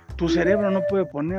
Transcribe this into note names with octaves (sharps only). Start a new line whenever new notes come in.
E4
D5
E5
D5